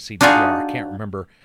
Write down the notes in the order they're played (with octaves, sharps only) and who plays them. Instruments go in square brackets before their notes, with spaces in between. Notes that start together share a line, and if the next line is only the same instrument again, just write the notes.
[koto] D4 D#4 F4 F#4 G#4